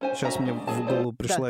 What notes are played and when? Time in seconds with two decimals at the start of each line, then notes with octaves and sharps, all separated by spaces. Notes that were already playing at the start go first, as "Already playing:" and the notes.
0.01 C#4 C5 G#5
0.23 C#4 F#4 E5 A#5
0.45 G#3 D4
0.67 F#3 G#4 A5
0.87 A3 F4 C5 D5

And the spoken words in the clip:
Сейчас мне в голову пришла да.